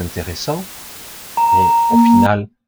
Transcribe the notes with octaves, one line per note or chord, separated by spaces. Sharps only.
A#5
A#3